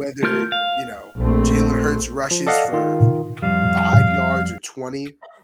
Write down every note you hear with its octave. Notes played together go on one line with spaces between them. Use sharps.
A3 F4 A#4 F6 G6
F5
A#1 A3 C4
F3
A4 D5 D#5 F5 F#5
D#3 F4
F2 G3 F5